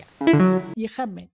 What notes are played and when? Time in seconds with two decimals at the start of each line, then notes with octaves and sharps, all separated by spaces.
0.21 C#3
0.27 E4
0.33 D3
0.40 F#3